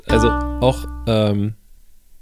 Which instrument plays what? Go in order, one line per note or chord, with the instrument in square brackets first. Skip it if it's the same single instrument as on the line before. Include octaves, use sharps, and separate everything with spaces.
[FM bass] B1 [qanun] D4